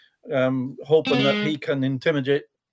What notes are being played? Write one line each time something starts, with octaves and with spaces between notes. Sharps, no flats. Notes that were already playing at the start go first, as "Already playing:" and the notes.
C4
B3
G#3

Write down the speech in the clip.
um, hoping that he can intimidate